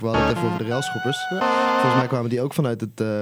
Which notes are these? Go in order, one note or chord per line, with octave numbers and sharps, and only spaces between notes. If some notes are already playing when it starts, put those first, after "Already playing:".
D2 A3 C#4 D#4 G#5 F6
F3
F#5
A#3 C4 C5 D#5 F#5 A5